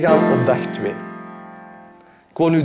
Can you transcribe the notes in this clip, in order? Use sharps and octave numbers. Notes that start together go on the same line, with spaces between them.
F3 G3 A3 C4 D#4